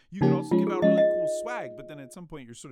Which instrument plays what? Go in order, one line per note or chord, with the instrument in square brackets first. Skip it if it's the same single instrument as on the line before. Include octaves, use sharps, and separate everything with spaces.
[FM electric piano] C#3 F3 A#3 C#4 G4 [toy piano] D#4
[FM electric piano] F3 G#3 C#4 [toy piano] F4
[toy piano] G#4
[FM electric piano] F3 G#3 C#4 [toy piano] D#5
[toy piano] D#5